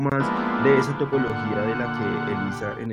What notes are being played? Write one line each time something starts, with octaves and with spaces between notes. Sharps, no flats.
F3 G#3 A#3 B3 D4 E4
A#2 D3 F#5
G4